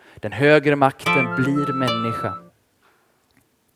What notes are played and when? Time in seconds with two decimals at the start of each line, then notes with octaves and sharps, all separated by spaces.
1.06 F3 A4 E5 D7
1.31 F6
1.55 E6
1.87 D5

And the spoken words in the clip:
Den högre makten blir människa.